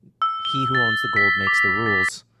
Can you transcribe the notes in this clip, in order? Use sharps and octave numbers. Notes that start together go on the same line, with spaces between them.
E6
G7
A6
B6
D6
A6